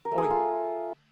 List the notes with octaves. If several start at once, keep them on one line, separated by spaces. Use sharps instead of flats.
A#4
A3
G#4
A3
F4